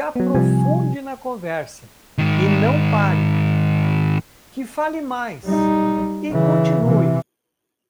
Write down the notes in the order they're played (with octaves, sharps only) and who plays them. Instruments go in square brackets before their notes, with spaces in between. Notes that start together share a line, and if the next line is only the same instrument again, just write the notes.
[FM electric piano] F#3 B3
C3 F3 G3 G#5
[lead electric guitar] G#2 D#3
[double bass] G3 D#4
C#3 E3
C3 E3